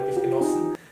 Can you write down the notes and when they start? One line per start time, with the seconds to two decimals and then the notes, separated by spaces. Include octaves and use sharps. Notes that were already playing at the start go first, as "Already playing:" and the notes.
Already playing: G4 B4
0.16 F4 G4
0.41 D#4 G#5